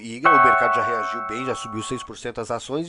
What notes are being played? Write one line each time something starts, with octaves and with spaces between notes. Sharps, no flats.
C#5 E5 F#5 G5 C#6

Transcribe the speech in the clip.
Iger, o mercado já reagiu bem, já subiu 6% as ações